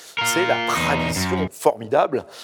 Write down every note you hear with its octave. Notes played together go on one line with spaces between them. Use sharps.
F4 A#4
E2 D#4
F#2